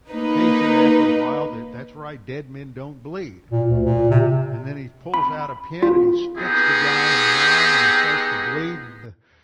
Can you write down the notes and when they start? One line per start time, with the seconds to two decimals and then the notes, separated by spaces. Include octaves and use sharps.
0.11 A#3 D#4 B4
3.51 A#2
3.70 D2
3.85 A#2
4.10 C3
5.14 B5
5.83 F4
6.37 B3 C4 D#4 G4 G#4